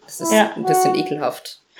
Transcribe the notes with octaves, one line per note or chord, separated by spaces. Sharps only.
E4
F#4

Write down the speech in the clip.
Das ist ja. ein bisschen ekelhaft.